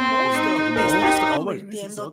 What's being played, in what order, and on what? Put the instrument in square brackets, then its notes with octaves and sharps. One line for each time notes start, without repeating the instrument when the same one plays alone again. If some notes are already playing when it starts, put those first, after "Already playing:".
Already playing: [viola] C4 [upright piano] C5
[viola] D#4
[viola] D#4 [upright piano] A#4
[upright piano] G4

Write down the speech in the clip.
monstruo te estás oh, convirtiendo